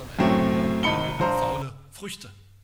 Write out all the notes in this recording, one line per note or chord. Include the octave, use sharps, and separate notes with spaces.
F#2 A2 F#3 A3 C4 C#4
G#1 D#4 B5 C#7 G7
A#1 C5 A#5